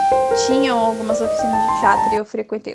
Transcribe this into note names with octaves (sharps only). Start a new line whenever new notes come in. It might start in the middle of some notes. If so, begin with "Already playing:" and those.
Already playing: G5
C5
A#4
C5
D5
D#5
G5
A5
C6
A#5
A5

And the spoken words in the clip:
tinham algumas oficinas de teatro e eu frequentei.